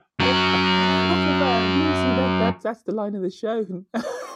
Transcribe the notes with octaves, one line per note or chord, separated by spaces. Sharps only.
F#2 F#3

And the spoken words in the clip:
of um, Lucy, that, that that's the line of the show.